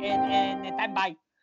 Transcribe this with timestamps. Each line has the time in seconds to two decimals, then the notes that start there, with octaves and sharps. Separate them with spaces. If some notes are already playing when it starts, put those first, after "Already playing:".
Already playing: C4 D#4 G4
0.10 G5
0.26 G5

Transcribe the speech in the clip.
en, en stand-by.